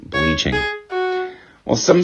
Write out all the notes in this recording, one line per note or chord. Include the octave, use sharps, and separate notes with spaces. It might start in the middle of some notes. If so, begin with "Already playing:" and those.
C#5
G#4
F#4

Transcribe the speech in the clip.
bleaching. While some